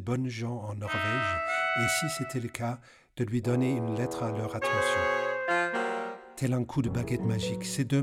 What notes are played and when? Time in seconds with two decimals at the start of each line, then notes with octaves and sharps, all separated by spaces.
0.88 D#4 E5
1.48 F#5
3.44 E2
4.62 B2 G#4 C#5
4.77 C5
5.47 F3 F4
5.73 F#3 G3 A#3
6.86 F1 C#4
7.02 E4 G#4 A#4
7.19 E2 A2 F#3 A#5
7.43 F#3 B4 A#5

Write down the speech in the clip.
bonnes gens en Norvège et si c'était le cas, de lui donner une lettre à leur attention. Tel un coup de baguette magique, ces deux